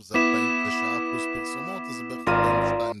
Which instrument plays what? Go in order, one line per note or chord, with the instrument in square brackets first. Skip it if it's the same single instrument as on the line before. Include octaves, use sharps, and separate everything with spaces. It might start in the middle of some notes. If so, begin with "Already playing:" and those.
[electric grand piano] B3 E4 [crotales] D6 B6 E7
[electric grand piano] G#1 D#7 [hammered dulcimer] F4 A#4 D5